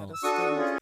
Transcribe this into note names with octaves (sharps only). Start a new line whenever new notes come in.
E6
D4 F#4 A4 C#6 D#6
C#4 F4 G#4